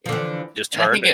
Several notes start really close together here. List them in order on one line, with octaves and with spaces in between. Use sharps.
F3 D3 E3